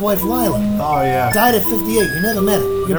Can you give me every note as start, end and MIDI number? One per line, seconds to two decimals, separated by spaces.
0.22 0.50 64
0.53 0.78 56
0.93 1.29 78
1.31 1.51 93
1.65 1.96 64
1.99 2.32 92
2.39 2.83 67